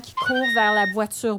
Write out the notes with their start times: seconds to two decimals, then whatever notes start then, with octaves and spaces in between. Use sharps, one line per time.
0.17 C6
0.25 F#6
0.34 G6
0.42 A#6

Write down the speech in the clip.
qui courent vers la voiture